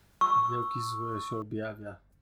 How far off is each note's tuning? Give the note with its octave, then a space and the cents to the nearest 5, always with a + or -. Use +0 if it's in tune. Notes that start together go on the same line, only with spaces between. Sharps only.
C#6 +0 E6 +0